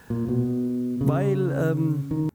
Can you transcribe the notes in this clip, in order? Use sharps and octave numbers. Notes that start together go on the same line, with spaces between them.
A#2
B2
C#3
D#3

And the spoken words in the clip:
Weil ähm,